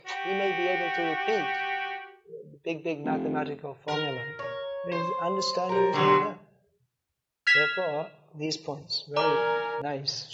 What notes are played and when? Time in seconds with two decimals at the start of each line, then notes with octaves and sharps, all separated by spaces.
0.06 F#4 G4
3.04 F1
3.88 A#4
4.39 C#5
4.92 C5
5.69 G3 A#4
5.93 B2 D3 F#3
7.47 F6 G#6 B6 E7
9.16 A#4 D5 G#5 A#5 D6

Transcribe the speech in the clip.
he may be able to repeat the big, big mathematical formula, His understanding is not there. Therefore, these points, very nice.